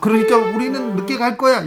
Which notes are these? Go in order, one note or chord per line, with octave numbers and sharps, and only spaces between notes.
A4
G3